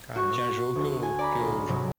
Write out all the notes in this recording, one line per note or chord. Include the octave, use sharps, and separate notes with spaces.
F#4 C#6
D2
G#5
D5 A#5 B5
B1
G#2 C3 F#3